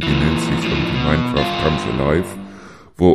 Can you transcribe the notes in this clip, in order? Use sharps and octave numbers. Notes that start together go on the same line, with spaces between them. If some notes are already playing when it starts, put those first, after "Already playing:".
A#2 E3
A2 F3
B2
G2 F4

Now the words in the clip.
die nennt sich irgendwie Minecraft Comes Alive, wo